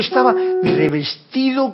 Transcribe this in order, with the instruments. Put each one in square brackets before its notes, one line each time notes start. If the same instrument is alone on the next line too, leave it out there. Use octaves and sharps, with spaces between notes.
[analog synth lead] F#4
[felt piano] F3 A3 D#7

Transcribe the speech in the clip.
estaba revestido